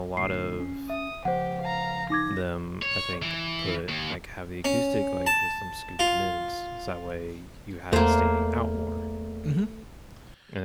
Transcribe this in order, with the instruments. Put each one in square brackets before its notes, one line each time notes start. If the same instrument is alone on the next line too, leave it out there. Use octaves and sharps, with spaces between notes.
[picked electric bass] A2 D3 [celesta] C7
[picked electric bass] C#4
[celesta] E5 [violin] D#6
[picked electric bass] C#3 F3 [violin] G4 [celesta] C5 F#5
[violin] F5 A#5
[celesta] D#4 D6 G#6 [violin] A#6
[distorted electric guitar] C#5
E3
D#2
[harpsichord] C#4
A5
F4
[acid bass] E2 [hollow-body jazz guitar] A3 [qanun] A#3 C5